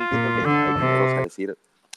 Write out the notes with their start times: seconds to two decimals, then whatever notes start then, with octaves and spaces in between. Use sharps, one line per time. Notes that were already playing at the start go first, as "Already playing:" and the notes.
Already playing: F4
0.12 A#2
0.44 D3 A4
0.79 C3